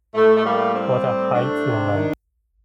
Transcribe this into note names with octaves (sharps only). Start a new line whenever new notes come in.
A2 A3
A3
G3 A#3
G3 C4
A2
A3 D4
C3
D#3